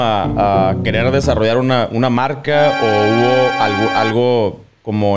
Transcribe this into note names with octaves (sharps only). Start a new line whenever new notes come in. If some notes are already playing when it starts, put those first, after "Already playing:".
G1 A#2 D3
F#2 B2 F3 F#3
D#2
C#4 G5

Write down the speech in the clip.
a, a querer desarrollar una, una, marca o hubo algo, algo como